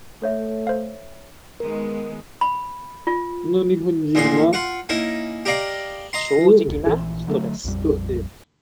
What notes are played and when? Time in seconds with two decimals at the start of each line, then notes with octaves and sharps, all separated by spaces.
0.22 A3 A4 C#5 E5
0.67 C5 F5
1.60 D#3 G#3 B3 A#4
2.41 B5
3.07 F4
4.15 A1 A#2 G#3 C#4 C6
4.53 F4 F#5 C#6
4.89 A#3 C#4 D#4 E4
5.45 G4 A#4 D5 D#5 F5
6.13 D#5 A#5 C6
6.68 D#1 A#1
6.85 A#1 E3
7.27 D3 F#3 G#3 A3
7.64 A#1 F2 G3